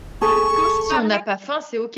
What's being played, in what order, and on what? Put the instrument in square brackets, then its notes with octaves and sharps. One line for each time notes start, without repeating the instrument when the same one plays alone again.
[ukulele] G#4 A4 [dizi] C#6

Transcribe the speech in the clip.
Quand je Si on n'a pas faim, c'est OK.